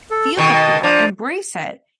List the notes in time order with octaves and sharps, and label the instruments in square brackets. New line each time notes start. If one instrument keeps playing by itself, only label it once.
[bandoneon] A4
[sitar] B2 D#3 [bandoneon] C#6
[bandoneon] D#5 A5
[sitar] F3 [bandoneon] D4 D5 A#5